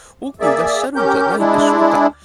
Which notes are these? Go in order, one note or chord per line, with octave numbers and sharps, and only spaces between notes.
A#3 G#4 D5 E5
C#4 G4 A#4 G6
G#3 D4 E4